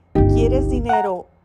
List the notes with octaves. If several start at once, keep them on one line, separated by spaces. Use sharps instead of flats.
G1 C#2 D#4 G4
F#5 A#5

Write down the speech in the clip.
quieres dinero